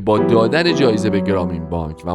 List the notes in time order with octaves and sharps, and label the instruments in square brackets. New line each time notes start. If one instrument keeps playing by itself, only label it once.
[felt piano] E3 G3 B3 E4 G4 [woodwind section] F#3
[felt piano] E3 G3 B3 E4 G4 [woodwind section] F#3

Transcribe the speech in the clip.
با دادن جایزه به گرامین بانک و